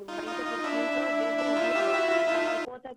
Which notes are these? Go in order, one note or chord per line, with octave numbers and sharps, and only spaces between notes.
D#4 F4
D#4 F4 D#5
D#4 F4
D4 E4 E5
E5
D4 E4
D#4 F4
F4 G4
E4 F#4
F4
E4
D#4 F4